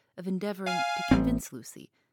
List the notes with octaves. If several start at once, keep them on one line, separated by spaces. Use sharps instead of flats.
F5 G#5 F6
A1 C4